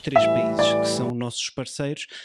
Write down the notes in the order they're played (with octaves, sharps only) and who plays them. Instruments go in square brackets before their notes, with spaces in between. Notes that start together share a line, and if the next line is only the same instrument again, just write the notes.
[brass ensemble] A2 E3 G3 [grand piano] E5
[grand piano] D5